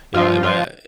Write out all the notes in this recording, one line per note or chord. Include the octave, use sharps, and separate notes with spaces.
G2 F3 F4
F3 F4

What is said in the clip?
Ja mä